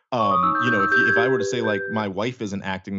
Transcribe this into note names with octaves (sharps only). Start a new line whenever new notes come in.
C#5 C#6
D#6
D#4 E6
G6
D#4 G6
E6
G4 G6
G#6
G4
B4
B4 G6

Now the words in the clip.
Um, you know, if you, if I were to say like my wife isn't acting